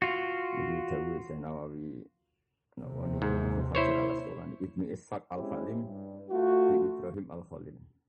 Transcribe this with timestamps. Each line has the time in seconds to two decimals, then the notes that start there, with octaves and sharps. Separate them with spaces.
0.02 F4 F#4
2.81 D#2 C3
3.22 G#2
3.75 E4 C5 C#5
5.37 G#3 C4 C#4 E4 G4
5.85 G2
6.30 A3 F4 F#4